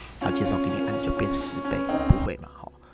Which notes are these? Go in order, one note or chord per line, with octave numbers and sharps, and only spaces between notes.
C#4 F4
C#4 F4
C#4
C#4
C#4
C#4
C#4
C4 D#4